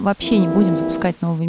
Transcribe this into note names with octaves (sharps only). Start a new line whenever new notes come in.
F2 E3 G3 A#3 E4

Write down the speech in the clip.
вообще не будем запускать новое